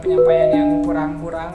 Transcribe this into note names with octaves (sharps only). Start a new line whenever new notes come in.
F#4
B4
E5
D#5
D4